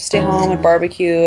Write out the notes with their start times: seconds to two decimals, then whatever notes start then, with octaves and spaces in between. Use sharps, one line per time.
0.13 E2 D#3 C#5